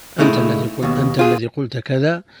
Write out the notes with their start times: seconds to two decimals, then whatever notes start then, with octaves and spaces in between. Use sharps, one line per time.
0.18 C#2 A3 D#4 E4 G#4
0.83 D#2 B2
1.19 F4 G#4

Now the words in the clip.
أنت الذي قلت أنت الذي قلت كذا؟